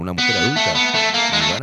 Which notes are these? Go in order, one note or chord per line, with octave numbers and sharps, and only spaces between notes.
B3
A3
B3
A3
A#3
G#3
A3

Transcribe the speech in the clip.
una mujer adulta, y van